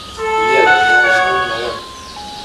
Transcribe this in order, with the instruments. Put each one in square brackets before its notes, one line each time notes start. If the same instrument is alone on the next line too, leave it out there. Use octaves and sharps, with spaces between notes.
[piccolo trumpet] A4
F#5
C#5